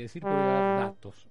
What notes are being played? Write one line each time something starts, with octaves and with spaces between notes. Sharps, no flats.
G3